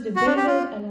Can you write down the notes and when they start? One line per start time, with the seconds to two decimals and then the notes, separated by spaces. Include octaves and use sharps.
0.16 F#4
0.26 D4
0.36 G4
0.47 F4